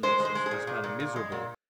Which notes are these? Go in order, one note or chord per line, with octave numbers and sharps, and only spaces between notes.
G#3 C5
G#3
C5
G#3
G#4
A#2
A#2
A#2
A#2
G#3
A#2